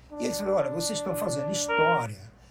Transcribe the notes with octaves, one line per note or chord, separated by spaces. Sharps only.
D4
A#4